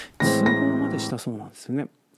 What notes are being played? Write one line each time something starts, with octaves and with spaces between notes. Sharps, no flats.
A2 E3 G#3 C4 A#6
A#6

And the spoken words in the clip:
通報までしたそうなんですよね。